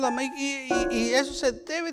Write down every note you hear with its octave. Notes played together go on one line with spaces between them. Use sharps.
G#5 A5
D4 E4 F4 C#5 F#5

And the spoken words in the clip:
las manos y, y, eso se debe